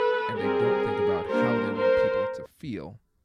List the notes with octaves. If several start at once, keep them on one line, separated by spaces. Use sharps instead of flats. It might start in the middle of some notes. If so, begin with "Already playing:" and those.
Already playing: A4 B4
G3 C4 G#4 A#4
G3 A#3 D4 A#4 C5
A#4 C5